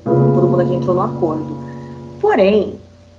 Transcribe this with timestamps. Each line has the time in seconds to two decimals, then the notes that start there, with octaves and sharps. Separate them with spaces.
0.06 A#2 C#3 A3 B3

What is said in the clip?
todo mundo aqui entrou no acordo. Porém,